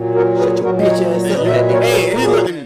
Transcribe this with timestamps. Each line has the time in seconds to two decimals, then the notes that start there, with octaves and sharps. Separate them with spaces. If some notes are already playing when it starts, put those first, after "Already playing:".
Already playing: A#2 F#3
0.15 F#4 A#4
0.39 G#4 B4
0.63 A#2 F#3 F#4 A#4
0.80 D#5
0.87 A#4 C#5
1.36 A#2 F#3 B4 D#5
1.47 E5
1.55 B4 D#5
1.67 B4
1.73 A#4 C#5
1.91 G#4 B4
2.10 A#2 F#3 A#4
2.23 G#4